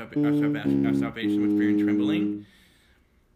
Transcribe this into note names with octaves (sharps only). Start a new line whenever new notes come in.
D3
C#2
G#2